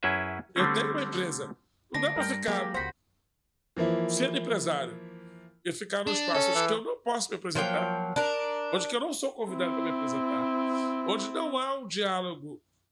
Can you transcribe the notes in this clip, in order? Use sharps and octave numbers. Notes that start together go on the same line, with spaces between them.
F#2 C#4 E4 G#4 B4 E5
D3 G3 A3 C4 C#4
D3 A3 D4 A#6
G2 G3 A#4 G5
F#3 G#3 A#3 G4 G#4
D#1 C#2 F#4 C5 B5
E3 F3 A#3 E4
D4
C#4 A4
E3
F3 F#3 A#3 G5
D4 A#4
C4 E4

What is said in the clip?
Eu tenho uma empresa. Não dá pra ficar sendo empresário e ficar num espaço onde que eu não posso me apresentar, onde que eu não sou convidado para me apresentar, onde não há um diálogo